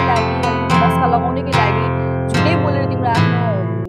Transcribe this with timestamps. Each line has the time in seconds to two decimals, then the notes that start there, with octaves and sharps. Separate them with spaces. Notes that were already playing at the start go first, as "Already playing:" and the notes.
Already playing: F2 C3 F3
0.16 A3
0.43 B3
0.70 F2 E3 C4
1.52 F2 C3 F3
2.34 G#2 F3
3.15 A2 E3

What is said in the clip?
लागि अलिकति मस्का लगाउनेकै लागि झुटै बोलेर तिम्रो आफ्नो